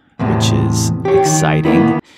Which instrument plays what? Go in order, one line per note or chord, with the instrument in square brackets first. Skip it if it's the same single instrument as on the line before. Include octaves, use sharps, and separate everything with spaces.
[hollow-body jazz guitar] E2 A2 C3
G4 C#5
D#3
D#3 A#3 B3 E4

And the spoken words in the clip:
which is exciting,